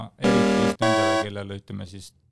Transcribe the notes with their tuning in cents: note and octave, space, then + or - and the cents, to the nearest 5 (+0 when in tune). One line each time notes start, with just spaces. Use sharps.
G3 +15 A#3 +25 C#4 +0
E4 +0 C#5 +0 G5 -45